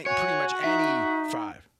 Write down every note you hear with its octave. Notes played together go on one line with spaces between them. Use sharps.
F#4 C#5 G#5
D#4 E5